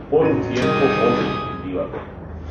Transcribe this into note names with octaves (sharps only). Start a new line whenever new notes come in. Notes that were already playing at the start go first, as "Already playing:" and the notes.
A1 F#3 D#7
C3 D#3 G3 G#4 D#6